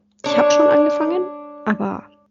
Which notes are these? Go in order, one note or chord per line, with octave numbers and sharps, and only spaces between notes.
D4 C#5